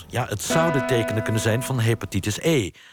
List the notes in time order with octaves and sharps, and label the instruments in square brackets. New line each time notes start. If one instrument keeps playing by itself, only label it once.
[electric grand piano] B3 E5 F#6